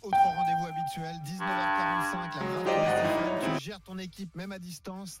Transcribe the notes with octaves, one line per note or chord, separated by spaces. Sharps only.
G5
G2
F#3 G#3
D#4 F4 G4 C5 D5 D#5
G1 D#5 F#5 A6
G#2 D#4 E4
C#5
B2 C4 E4 G#4